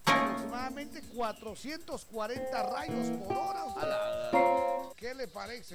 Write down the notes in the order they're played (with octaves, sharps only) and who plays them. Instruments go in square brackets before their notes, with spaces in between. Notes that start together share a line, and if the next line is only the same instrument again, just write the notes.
[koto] A3 A#3 C#4 D#4 F4 A#4
[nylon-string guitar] C4
[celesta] F#5
[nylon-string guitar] E3 A#3
G4
D#5
[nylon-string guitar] C4 F4 C#5 [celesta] F5 A#5 C7